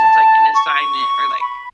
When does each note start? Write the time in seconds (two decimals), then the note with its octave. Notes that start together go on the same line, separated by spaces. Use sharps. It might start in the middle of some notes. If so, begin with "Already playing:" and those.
Already playing: A5
0.55 C#6
1.41 B5